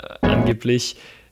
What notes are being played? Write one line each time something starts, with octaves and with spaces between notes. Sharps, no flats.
G#1 F#2 E3 G#3 B3 C#5